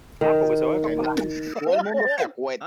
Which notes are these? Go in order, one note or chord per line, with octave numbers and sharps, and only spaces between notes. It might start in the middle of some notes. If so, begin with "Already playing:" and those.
D#3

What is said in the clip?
ah, porque se va a escapar. todo el mundo se acueste.